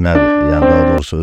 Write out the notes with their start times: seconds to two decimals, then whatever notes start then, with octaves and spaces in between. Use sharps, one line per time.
0.15 D4
0.62 C4